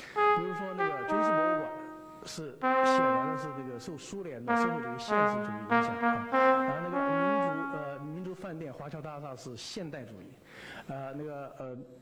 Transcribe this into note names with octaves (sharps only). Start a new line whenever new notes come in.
G#4
G4
D#4
C4
A#3
G#3
A#3
A#3
C4
C#4